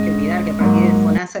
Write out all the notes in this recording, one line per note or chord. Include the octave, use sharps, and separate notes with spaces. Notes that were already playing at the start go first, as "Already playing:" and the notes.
Already playing: G#2 G#3 C#4 D#5
G#2 F#3 A#3